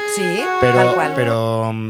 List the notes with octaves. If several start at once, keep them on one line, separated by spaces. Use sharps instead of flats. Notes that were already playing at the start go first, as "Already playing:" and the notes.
Already playing: G#4
F#4
C#4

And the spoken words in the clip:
Sí, Pero, tal cual. pero